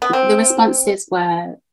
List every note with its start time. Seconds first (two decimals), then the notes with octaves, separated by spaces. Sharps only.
0.02 B3
0.13 C4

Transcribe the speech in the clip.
the responses were